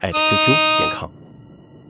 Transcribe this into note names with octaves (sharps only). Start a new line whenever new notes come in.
D#4 D#6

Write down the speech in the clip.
艾特 qq 点 com。